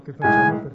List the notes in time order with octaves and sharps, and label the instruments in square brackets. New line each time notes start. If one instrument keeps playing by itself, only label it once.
[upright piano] B1 A2 G#3 [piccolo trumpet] G#5